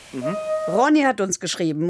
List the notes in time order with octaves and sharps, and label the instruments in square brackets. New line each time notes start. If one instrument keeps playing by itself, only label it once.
[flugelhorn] D#5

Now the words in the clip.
Ronny hat uns geschrieben.